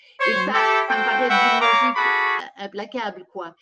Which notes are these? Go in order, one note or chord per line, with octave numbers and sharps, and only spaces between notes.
C5 C#5
E4 G4 A4
F#4 A4 C5 G5
E4 F#4 B4 E5 F#5 G5
A#3 C#5 F5 A#5 D6
F#4 G#4 A4 B5 C#6 D6